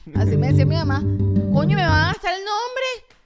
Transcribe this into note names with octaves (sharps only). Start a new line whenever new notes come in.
G2
D3
G2
G2
G2
G2
G2
G3
D#3
D#3
F#2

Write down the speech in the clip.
Así me decía mi mamá. Coño, ¿me van a gastar el nombre?